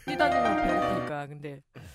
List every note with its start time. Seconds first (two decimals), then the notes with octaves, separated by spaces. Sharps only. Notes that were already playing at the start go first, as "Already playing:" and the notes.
0.07 F3 G5
0.19 F5
0.26 D4
0.32 D#5
0.45 D#4 G5
0.58 F5
0.63 B3
0.69 D#5
0.82 B2 D5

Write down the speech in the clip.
뛰다니면 배고프니까 근데